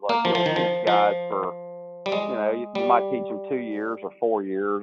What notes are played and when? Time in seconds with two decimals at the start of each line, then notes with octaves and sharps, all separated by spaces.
0.09 A#3
0.25 F3
0.35 F3
0.46 D#3
0.56 F3
0.87 F3
2.06 G3
2.12 G#3
2.75 G3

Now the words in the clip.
Like you'll teach guys for, you know, you, you might teach them two years or four years.